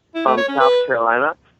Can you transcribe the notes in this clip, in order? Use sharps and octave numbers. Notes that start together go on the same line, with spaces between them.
E4
A3
C#5
C#4
B4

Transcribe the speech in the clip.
from South Carolina.